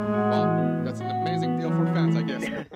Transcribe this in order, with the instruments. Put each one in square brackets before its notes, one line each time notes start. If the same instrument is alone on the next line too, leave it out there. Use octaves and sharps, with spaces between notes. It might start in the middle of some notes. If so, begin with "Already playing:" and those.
Already playing: [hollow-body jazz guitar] A2 [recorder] G#3
[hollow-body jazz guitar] F#4
E3
B3
A2
F#4
E3
B3
[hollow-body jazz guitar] E3 [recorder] F#3
[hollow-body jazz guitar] E3
A3
C#4